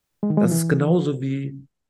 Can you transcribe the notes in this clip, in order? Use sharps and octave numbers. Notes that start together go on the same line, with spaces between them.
G#3
D#3
G#3
F3
E3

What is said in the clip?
Das ist genauso wie